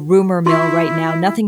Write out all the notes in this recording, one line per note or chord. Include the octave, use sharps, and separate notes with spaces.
E4 F4 C6 C#6